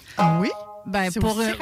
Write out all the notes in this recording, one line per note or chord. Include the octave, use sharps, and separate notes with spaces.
G#3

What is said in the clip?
Ah oui? Ben, pour